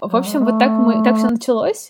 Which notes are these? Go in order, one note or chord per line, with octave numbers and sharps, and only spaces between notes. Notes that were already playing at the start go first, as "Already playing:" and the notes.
F#3
G#3
G#3
A3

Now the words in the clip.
В общем, вот так мы, так все началось.